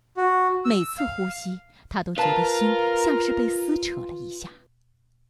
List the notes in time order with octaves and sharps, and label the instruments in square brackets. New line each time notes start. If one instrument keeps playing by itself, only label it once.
[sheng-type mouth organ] F#4
E6
F5
[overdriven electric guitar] F4 [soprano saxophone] A#4 [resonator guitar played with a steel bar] B4 A5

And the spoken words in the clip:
每次呼吸，他都觉得心像是被撕扯了一下。